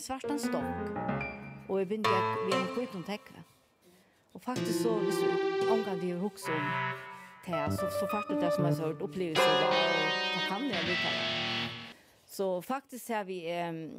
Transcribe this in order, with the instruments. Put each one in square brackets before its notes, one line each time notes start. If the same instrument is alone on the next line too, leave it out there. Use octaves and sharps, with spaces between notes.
[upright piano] A#3
B3
F2
G#3
B1
C#2
D7
[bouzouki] A2
C4
[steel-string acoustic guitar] E3 F3
[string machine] G4
[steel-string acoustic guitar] B4
[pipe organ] C3 F#3 [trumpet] B5
[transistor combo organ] E5
G2
D5
D5
D#6
D4
D5
D3
[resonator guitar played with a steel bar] F#3 G3 C5 [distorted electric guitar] G#4
[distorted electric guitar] D#4
F#2
A#2 E5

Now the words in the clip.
svartan stock och jeg begynte jag ved en kvitt och täcka och faktiskt så vis angår det också om det så så fast det som jag har hørt opplevelse, wow det kan jeg lycka där så faktiskt här vi eh,